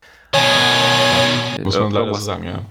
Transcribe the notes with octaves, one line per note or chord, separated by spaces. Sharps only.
B2 D#3 C#5 G#5